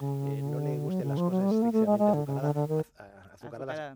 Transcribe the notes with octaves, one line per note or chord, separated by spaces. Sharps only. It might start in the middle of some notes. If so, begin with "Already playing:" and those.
Already playing: C#3
D3
F#3
C#3
F3
F#3
G3
A3
A#3
A3
G#3
G#3
D3
C#3
D3
D3
D#3